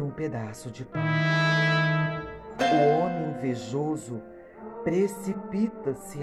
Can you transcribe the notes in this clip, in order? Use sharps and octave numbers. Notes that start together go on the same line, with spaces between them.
D#3 E4
B3 C4 C5 F5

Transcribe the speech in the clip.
um pedaço de pão. O homem invejoso precipita-se